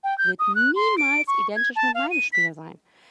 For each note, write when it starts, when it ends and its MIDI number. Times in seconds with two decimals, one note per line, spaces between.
0.04 0.17 79
0.18 0.31 91
0.39 0.55 87
0.55 0.71 90
0.76 0.96 84
0.98 1.22 98
1.28 1.47 85
1.56 1.69 92
1.76 1.92 81
1.95 2.06 77
2.11 2.27 99
2.33 2.45 95